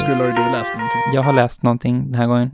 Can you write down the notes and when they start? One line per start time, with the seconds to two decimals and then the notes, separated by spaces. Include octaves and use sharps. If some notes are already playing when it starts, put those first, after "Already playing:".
Already playing: F4
0.37 A#4
0.57 G4
0.79 A#4
1.23 A#4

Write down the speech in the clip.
skull har ju du läst någonting. Jag har läst någonting den här gången.